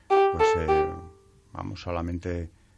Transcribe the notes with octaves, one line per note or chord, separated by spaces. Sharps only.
G4
A4
G4